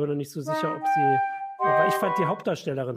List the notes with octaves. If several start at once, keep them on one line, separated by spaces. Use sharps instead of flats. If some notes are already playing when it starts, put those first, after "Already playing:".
D#4
G5
G4 D#5 F#5 C6
B4 C#6